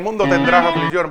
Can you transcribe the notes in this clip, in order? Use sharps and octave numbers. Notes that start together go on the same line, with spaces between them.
C#3
B3
E4
E3